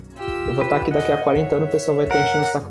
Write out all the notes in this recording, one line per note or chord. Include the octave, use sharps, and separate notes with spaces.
F4 G4 E6
B4
D#5 F#5 G#5
C#5 E5
A#4 F#5